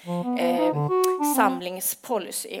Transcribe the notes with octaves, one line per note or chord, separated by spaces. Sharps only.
F3
B3
B3
D#4
D3
F#4
D4
C4